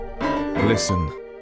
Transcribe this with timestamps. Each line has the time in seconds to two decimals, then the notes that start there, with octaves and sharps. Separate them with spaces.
0.21 D2 D#3 C#4 D#4 B5
0.37 D4
0.55 E1 F#2 E3 F#3 B3 C7
0.74 D5
0.89 C6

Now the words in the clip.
Listen,